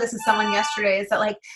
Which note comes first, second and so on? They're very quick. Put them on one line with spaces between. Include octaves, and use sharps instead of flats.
A5 F#6 D6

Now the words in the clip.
this to someone yesterday, is that like